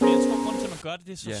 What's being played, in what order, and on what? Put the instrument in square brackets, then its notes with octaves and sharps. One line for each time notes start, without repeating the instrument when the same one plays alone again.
[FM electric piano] B3 C#4 G#4 A#4 C5 A#5